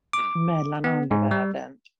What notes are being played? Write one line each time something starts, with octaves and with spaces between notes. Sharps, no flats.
D6
B3
G#2
G3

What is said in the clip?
mm. mellan andevärlden